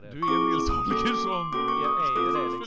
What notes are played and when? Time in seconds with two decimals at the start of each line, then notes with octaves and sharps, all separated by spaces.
0.22 C#6
0.28 C4 E4 G#4 D6
0.69 D#6
0.90 A#3 C#4 F#4 A4 D6
1.11 D6
1.32 C6
1.52 A#3 C#4 F#4 A4 D6
1.68 C#6
1.84 D#6
2.00 D#6
2.15 C4 F4 A4 D6
2.35 C6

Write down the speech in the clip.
Du är liksom, Nils Holgersson nu helt jag enkelt. Är ju det liksom.